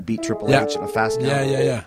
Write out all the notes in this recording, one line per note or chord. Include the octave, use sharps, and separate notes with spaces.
E4
G#3
D3
G#4
A3
G#2
F#2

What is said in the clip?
beat Triple Yeah. H in a fast count. Yeah, yeah, yeah.